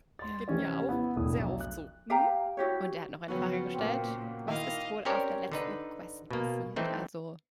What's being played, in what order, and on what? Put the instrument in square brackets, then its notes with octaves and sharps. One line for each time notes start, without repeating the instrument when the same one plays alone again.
[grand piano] C6 A6
C3 E3 C#4 C#5
B3 E4
E1 A2 E4 D#6
B1
F#6
[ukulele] G4 F5 G5 A#5
E4 F#4 G4 C#5
[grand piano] C#3 F#3 B3 [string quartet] F3 C#4 [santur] F#4 B4 G5
[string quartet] A#2 [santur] A#3 C4
[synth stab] D#3 E4 [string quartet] D#5 F5
[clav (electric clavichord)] C4 C#4 G4 A#4 C#5 D5
D3 D#4 B4
B2 A#3
E3 A3 C4 D#4